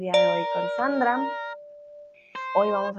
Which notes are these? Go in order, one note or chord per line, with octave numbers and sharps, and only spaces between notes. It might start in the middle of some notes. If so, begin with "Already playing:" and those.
A#4 D5
C5